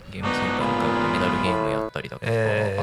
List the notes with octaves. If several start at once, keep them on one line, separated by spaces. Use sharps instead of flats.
G#2 B3 D4 D#4 F#4
A#2 F4 G#4 B5
A2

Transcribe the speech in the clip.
ゲームセンターに通ってメダルゲームやったりだとか、えー。